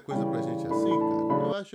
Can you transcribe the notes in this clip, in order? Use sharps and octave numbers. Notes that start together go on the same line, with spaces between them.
C#3 E3 G3 C#4 G5
A2 E3 A3 D4 B5
B5
A5
C#3 F#3 A3 D4 B5